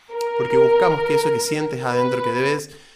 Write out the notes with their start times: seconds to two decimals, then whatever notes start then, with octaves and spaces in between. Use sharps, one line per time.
0.12 A#4
1.89 B4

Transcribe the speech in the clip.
Porque buscamos que eso que sientes adentro que debes